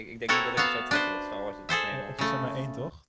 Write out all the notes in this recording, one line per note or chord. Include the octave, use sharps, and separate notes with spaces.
C4 E4 F#4 A4 A#4 C#5
B3 F#4 E5 F5 A5
D4 B4 C5
G#4 A4 C5 E5
C#3 A3